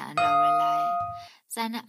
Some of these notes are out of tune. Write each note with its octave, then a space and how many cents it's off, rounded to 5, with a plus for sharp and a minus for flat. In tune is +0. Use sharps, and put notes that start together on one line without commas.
F5 +0 D#6 +0